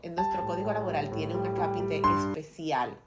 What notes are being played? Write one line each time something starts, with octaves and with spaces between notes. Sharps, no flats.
G3 A5
A2
A2
G3
A2
G3
G3
G3
G2 C6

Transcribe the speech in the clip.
en nuestro código laboral tiene un acápite especial